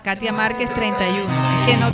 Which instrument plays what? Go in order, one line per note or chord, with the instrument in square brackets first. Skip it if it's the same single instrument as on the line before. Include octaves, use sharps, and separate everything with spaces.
[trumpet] B3
[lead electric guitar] C3 [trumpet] D#4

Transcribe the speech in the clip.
Katia Márquez 31. Es que no